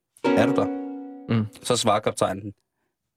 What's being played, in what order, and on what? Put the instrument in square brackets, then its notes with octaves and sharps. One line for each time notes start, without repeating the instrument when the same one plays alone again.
[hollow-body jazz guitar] B3 C#4 F#4 A#4